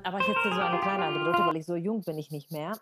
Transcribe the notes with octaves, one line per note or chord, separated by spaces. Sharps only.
C5
A#4
G#4
G4
F4
G4
F4
F4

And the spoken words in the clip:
Aber ich erzähle so eine kleine Anekdote, weil ich so jung bin ich nicht mehr.